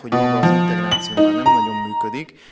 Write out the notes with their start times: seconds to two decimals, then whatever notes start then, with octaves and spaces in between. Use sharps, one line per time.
0.12 B2
0.43 F3
0.92 F#7
1.17 D#4
1.46 A#5